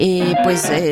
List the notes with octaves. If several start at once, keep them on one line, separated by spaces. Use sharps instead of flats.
D#3 B3 C#4 D#4
B3 C#5 F5
F4 G4 A#4
A2 C#3 G#3 A3 C#4 F#4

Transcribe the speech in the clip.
pues